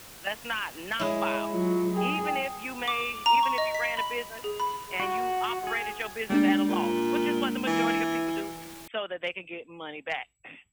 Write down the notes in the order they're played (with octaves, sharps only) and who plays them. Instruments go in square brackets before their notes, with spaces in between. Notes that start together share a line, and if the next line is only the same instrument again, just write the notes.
[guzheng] G#3 E4 [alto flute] C#5
[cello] F#3 [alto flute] F4
[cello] G#4 [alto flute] G5
[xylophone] D6
A#5
C#6
D#5
B6
B5
G#4
B5
[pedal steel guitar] F#4
G#4
[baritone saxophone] G3 [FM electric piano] G#3 A#3 D4
[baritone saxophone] A#2
E3